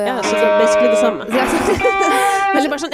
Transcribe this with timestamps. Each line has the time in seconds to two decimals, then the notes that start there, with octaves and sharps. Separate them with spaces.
0.24 G#3 D#4
1.32 D2 B2
1.81 G4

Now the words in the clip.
jeg Ja, så det er sånn. basically det samme. Ja, Eller bare sånn,